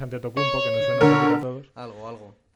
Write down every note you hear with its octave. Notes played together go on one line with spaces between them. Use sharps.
C#5
D3 A#4